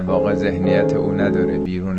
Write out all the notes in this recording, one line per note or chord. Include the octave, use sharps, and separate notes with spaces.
D#3 A3 C#4 G#4 C5
D#3 A3 C#4 G#4 C5
G#3 C#4 F#4 A4